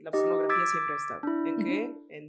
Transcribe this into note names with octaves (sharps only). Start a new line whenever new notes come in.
D#4 G4 D#5
D6 E6 G#6 A6 B6 D7
D4 E4